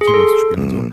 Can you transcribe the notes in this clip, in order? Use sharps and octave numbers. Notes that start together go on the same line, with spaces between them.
G#4
C6
A4